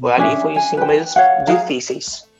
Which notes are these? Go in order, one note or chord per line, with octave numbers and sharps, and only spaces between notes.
C#4 D4 G#4 E5
G#5
B4 G5
C#5 F5 F#5
G#4 C5 F5 A#5